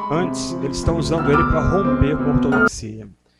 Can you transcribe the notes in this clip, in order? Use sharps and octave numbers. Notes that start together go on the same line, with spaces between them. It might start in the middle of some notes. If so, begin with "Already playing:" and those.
Already playing: G#3 B5 C#6
C3
F3
D2
B2 E6
F6
D6 E6
G#3
C4
B2
A3 D#6 F6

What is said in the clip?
Antes, eles estão usando ele para romper com a ortodoxia.